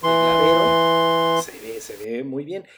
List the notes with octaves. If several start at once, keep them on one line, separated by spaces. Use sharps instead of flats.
E3 C6